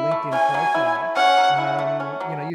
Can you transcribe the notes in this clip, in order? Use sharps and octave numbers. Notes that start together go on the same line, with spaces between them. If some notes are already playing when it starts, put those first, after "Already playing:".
Already playing: E4
A3
C#4 G#5
F#3
E4
A3
C#4 F#5
F#3
E4
A3
C#4
F#3